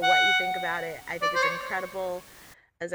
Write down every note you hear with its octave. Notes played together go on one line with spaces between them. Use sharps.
F#5
D5
C5
C#5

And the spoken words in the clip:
what you think about it. I think it's incredible, as